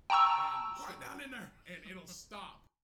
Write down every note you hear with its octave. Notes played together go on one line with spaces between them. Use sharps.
G5 A5 A#5 C#6 E6